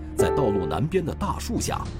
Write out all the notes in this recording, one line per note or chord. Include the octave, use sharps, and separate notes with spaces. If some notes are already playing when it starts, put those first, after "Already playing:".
Already playing: D#3
G4 A4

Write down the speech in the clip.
在道路南边的大树下，